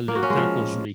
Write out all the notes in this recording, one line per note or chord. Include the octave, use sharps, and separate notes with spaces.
A#3
F#4
C#4
G#3
F3